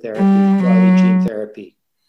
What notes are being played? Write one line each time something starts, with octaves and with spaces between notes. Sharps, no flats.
G3
F#3